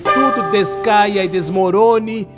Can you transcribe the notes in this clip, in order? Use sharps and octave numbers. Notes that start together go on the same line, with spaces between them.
G4 B4 D5